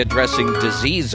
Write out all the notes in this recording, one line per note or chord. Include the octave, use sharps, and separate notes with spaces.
C#4 C#6
G#4 D6
F6
B3 F#6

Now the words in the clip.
addressing disease